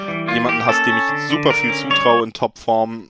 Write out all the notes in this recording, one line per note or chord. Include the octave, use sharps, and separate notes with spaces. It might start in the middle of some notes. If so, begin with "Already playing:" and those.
Already playing: G3
E3
A#3 F4
A#3 G4
C#4 A4
C#4
D3
D3
D3 A#4
C#4
G3 C#5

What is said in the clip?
jemanden hast, dem ich super viel zutraue in Topform.